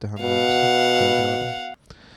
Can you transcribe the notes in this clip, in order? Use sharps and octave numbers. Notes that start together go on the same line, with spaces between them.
B2 F5 F#5